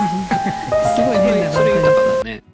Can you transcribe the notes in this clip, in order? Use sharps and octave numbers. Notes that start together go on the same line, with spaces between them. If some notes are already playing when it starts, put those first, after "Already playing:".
Already playing: G#5
G5
D#5
F5
D#5
D5
C5
C5